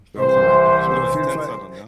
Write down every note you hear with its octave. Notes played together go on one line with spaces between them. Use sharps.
C2 C3 E3 C5
C5